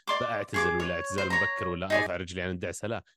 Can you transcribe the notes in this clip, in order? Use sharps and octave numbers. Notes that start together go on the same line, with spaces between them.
D5 C6 D6
G#4 C#6 D6
C#5
C5
C#5 A#5
D#4 G#4 D5